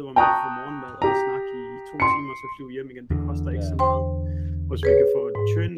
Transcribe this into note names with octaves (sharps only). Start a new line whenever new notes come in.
G5 A5 A#5 C#6 D#6 F#6
G4 A#5
C6 C#7
E2 D3
C5 G5 C6
G#4 B4 C#5
G#2